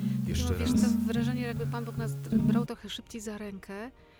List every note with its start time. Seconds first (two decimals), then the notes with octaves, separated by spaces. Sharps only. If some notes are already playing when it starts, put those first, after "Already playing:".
Already playing: C3 G3 A3
0.34 E2
0.66 B3
0.74 F2 G#3 A#3
1.16 C#3
1.56 C#3
1.97 C#3
2.32 A3
2.39 D3 G#3 A#3